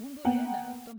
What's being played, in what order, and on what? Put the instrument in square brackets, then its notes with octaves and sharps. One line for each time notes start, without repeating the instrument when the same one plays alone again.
[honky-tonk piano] A#3 B3 F#5 G5